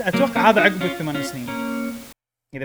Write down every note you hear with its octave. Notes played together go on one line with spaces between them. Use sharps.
F#3 A#3
A#3 C#4
D#4 F#4
C#4 F4
C#4 F4
A#3 C#4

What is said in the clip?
أتوقع هذا عقب الثمان سنين. إذا